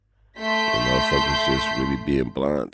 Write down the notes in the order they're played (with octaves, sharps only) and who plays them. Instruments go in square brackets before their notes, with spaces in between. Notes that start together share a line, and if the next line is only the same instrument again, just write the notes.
[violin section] A3 C6 G6 B6